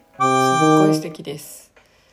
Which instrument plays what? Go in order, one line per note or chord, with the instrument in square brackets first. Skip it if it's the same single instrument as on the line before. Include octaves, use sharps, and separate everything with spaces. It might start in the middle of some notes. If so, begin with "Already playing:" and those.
[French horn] C3 [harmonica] G5 D6
[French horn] D#3